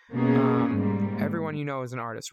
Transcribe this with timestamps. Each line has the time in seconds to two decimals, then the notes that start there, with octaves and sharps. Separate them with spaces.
0.12 B2 A#3 C#4 G#4
0.71 G#2 G3 A#3